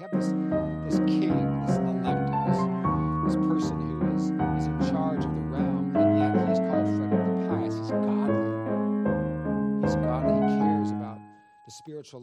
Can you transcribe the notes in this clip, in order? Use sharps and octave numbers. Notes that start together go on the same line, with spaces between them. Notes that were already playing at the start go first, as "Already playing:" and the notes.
Already playing: D#5
D#3 F#3 C4
D#2 D#5
D#3 F#3 C4
C#2
C3 F#3 C4
C#2 F#5
A5
C3 F#3 C4
C6
D#2 C#6
D#3 F#3 C4
D#2
D#3 F#3 C4
D#2 F#5
C#3 F#3 C4
D#2
C#3 F#3 C4
G#2 E5
F#5
F#3 A3 C4
E5
G#2 D#5
F#3 A3 C4
A2
G#3 C4
A2 C#5
G#3 C4
D#2 C5
C#3 G#3
D#2 C5
D#5
C#3 G#3 E5
F#5
G#2 G#5